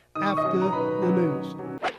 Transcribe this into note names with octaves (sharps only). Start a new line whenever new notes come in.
D#3 D#6
C#6
D#5 D#6
F#3 C#4
A#5
D#3 B4 B5
F#3 C#4
D#3
F#3 C#4